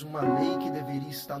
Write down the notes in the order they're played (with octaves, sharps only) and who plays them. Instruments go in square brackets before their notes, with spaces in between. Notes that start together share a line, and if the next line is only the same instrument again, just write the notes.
[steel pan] C#4 F#4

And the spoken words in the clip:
uma lei que deveria estar